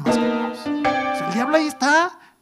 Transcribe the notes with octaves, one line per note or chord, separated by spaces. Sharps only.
A#3 B3 D#4 B4 D#5 A5
D4
C4 D5 G5 G#6 C#7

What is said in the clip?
más con Dios. el diablo ahí está,